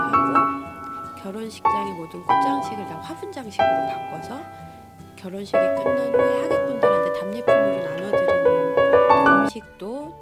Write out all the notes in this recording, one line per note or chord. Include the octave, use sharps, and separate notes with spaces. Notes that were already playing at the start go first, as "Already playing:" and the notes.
Already playing: D6 F#6
C#6 E6
C#6 E6
A5 C#6
G5 B5
E5 G5
C#5 E5
C#5
B4
C#5
C#5
B4 D5
C#5 E5
C#5
C#5
B4
C#5
B4 D5
A5 C#6
D6 F#6